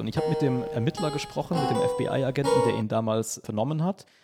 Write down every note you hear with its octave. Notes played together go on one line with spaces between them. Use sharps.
D#3
G#4
B1 C4 F#4
B4
C#4 A#4 B4 C#6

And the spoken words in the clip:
Und ich habe mit dem Ermittler gesprochen, mit dem FBI-Agenten, der ihn damals vernommen hat